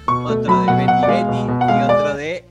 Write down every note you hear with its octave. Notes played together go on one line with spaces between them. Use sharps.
B2 C#6
A3
F#3 B5
B2 F#5
B2 F#5
D5
G#3 F5
B2
B2
F#5
G#3 F5
G#3 D5